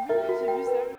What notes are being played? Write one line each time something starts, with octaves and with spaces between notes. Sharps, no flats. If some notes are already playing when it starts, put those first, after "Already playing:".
Already playing: G5
A#4 E5
F#4
G5
B4